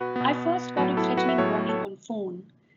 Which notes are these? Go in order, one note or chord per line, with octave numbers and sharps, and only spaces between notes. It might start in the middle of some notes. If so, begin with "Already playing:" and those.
Already playing: B2 B3 F#4 B4
B2 B3
A2 F#3 B3 F#4 B4
E4 A4
F#4 B4
E5
A2 F#3 B3 A4 C#5
A4 C#5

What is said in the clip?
I first got a threatening warning on phone,